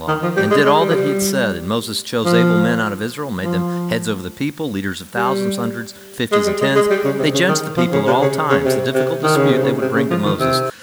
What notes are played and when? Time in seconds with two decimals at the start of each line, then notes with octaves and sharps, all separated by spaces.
0.08 D#3
0.23 F3
0.37 G3
0.51 G#3
0.66 G#3
0.80 G3
0.90 F3
0.95 G3
2.25 F3
3.42 F3
5.16 G3
6.32 G#3
6.46 G3
6.61 G#3
6.75 G#3
6.90 G3
7.05 C#3
7.19 C3
7.34 C#3
7.49 D#3
7.77 F3
7.93 C#3
8.07 C3
8.21 C#3
8.50 C#3
8.65 C3
8.94 C3
9.23 D#3
9.36 C#3
9.51 C3
9.64 C#3
9.81 C3
9.96 C#3
10.10 F3
10.25 D#3
10.40 C3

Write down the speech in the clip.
law and did all that he had said. And Moses chose able men out of Israel, made them heads over the people, leaders of thousands, hundreds, fifties, and tens. They judged the people at all times. The difficult dispute they would bring to Moses,